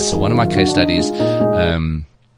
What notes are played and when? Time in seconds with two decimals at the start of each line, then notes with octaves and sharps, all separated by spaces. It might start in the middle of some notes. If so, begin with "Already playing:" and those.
Already playing: G#3 F#4
0.12 D#2
0.33 F#2 F4
0.54 D3 F#4
0.68 D4
0.76 D3 D#4
0.97 G#3 F4
1.19 A#2 D#4
1.40 G#3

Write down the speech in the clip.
So one of my case studies, um,